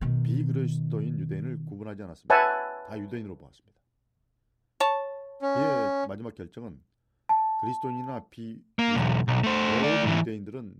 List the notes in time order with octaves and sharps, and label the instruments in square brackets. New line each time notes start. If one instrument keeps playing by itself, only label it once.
[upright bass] B2 D#3
[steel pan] B4 C#5 E5 F#5 G#5 A5
[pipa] C#5 A5
[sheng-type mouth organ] C#4
[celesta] A5
[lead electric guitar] A#3
B1 E2
B1
A3 C5
A3 D5
G#2 E3